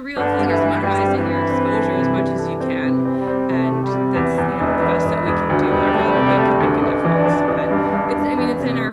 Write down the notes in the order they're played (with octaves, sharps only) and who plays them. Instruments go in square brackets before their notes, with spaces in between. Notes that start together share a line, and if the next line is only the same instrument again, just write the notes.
[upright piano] G1 [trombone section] D3
[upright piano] G2
[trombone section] E3
[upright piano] G1
[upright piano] G1 [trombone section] G3
[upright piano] C4
[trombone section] E3
[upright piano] G1
C4
A4
C3
G3
A4
C4
[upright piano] C3 [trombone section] E3
[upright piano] C4
[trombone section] G3
[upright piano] C4
[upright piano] C3 [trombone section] A3
[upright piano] C3
[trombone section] G3
[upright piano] C3
[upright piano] E2 [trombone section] E3
[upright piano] E2
E1
E2
E1
E1
[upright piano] D2 [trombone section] G3
[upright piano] E1
A3
C3
A3
D2
[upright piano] A1 [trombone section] A3
[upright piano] E3
[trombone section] D4
[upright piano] E3
[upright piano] A1 [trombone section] D4
[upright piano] G2
G2
E1
E2
C3